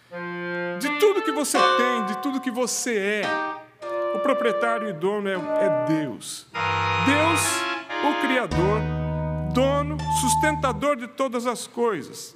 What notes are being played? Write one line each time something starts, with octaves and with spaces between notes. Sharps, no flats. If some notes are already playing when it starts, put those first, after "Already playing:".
F3
D4
A4
F#4 C5 D5 F#5
D#4 G4 G5
F4 A#4 C5 D5
A2 D4 D#4 D#5
G2 E3 A#4 F5 D#6
C#4 E4 F4 G#5 A5
D#4 F4 G#4 D5
D#2 B3 D#4
A5